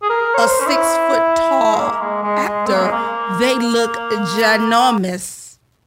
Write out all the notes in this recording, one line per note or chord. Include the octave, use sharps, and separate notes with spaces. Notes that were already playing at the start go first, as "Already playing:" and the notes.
G#4
A#4
C#5
C5
C#4
E4
G#3
A#3
G#3
G#3
G#3
C4
A#3
G#3
A#3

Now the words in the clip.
a six foot tall actor, they look ginormous.